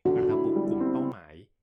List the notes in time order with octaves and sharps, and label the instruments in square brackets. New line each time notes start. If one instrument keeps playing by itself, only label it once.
[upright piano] D3 [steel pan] F#4
[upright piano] E4
G3
C4